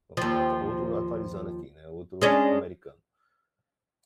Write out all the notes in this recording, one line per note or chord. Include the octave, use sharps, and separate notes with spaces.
D#2 F3
G#3 C#4 D4